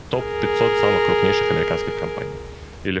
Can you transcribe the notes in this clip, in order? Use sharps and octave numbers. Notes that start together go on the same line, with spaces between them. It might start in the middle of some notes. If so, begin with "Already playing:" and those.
G#4 A#4